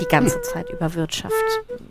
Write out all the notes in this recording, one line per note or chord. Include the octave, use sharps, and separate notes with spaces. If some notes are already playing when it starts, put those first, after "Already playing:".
Already playing: B4
A4
B4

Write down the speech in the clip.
die ganze Zeit über Wirtschaft